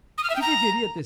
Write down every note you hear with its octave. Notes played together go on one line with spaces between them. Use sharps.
D#6
F6
E5
G5
A#5